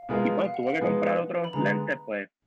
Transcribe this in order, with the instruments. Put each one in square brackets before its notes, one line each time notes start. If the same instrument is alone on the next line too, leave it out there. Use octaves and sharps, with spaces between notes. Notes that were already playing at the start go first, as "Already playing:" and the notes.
Already playing: [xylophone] F5
[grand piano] B2 G#3 B3 F4 A#4
[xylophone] F5
F#5
F5
B4
[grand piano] B2 G#3 B3 D#4
[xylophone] B5
[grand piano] D3 G#3 B3 [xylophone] A#5